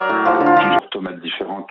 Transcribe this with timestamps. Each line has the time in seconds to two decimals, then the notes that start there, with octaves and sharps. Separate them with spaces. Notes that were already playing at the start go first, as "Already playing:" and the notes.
Already playing: F#3 A#4 D5
0.09 A2
0.25 F3
0.40 D3
0.46 F4
0.56 F3